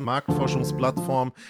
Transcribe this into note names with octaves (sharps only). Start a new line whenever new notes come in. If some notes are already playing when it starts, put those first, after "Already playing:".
D2 D3 F3 A3
F3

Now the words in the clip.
Marktforschungsplattform,